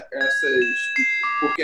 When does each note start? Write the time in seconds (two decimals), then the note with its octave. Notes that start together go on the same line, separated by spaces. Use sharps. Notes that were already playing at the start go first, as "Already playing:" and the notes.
0.21 G#6
0.62 E7
0.96 C7
1.23 D6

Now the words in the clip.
essas. Que, porque